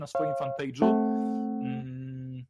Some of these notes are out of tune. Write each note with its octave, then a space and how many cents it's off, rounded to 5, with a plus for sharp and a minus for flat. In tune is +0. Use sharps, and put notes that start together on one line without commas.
C#5 -35 F5 -25
A3 +0 C4 +20 F#5 +25